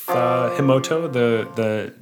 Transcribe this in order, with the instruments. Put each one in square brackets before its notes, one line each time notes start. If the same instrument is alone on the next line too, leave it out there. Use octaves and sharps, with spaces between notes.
[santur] F3 D6